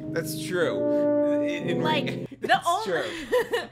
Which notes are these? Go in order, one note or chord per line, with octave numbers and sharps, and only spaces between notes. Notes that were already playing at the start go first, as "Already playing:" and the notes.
Already playing: F1 D#2 D#3 G#3 B3 D#4
B2 A#3 D4 F4 G#4
F1 F2 D3 F3 G#3 B3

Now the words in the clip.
That's true. In- Like, the that's only- true.